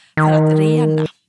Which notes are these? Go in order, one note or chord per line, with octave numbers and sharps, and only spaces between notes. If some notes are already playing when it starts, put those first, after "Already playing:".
D#3